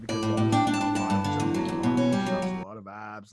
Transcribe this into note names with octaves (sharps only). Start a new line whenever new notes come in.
A2 D5
A2
A2
D4 G5
D4
A5
D4
G2 A5
G2
D3
E2
F#3
E2
B2
C#4
G3
F#3
F#3